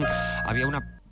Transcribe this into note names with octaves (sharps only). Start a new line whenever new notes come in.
A#1 D#5 F5 G#6